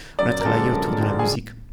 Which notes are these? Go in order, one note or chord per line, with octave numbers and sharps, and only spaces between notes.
F#2 D5
A#4
D3 F3 G#3 A4
F#2
D3 F3 G#3
G#4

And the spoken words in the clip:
on a travaillé autour de la musique.